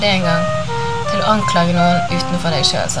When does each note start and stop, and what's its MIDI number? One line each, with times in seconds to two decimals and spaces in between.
0.23 0.61 75
0.69 1.02 70
1.05 1.30 74
1.40 1.64 84
1.76 2.08 77
2.09 2.41 60
2.48 2.74 66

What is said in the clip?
det engang, til å anklage noen utenfor deg sjøl.